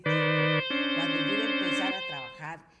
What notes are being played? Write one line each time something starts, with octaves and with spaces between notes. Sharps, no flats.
D#3 B4 C5 D5
C#4 D4